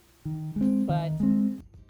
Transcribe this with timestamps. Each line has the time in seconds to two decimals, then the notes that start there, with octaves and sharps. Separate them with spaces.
0.25 D#3
0.56 G#3 C4
0.89 D#3
1.20 G#3 C4